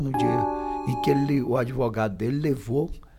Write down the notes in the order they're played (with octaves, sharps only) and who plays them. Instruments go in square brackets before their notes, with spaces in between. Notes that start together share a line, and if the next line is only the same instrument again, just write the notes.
[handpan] D4 F#4 G4 [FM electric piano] G#5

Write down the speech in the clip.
no dia em que ele, o advogado dele levou